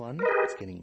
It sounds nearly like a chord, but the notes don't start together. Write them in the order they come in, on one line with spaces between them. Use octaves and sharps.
A#4 B4 D#5 G#4 G4